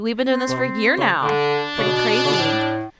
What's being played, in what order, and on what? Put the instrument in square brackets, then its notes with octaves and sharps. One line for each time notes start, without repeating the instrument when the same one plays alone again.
[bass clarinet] C4
[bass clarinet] D3 [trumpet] D4
[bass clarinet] B2
A2